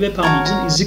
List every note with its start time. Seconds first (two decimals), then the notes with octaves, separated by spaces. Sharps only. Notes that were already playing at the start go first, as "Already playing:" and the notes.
0.23 F#4 A#4 C#5 A5
0.46 A#5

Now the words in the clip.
ve parmağımızın izi